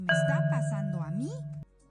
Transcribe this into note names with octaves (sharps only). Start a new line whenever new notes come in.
D3 E3